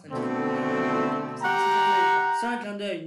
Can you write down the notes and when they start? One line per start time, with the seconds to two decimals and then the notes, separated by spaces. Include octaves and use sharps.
0.12 B2 D3 A3 C4
1.42 G4 F#5 G5 A#5